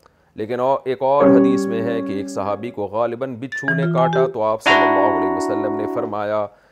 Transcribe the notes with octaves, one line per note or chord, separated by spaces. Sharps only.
G3 C#4 C#5
A6
E3
F4
G#5
G4
D4 E4 F#4 A#5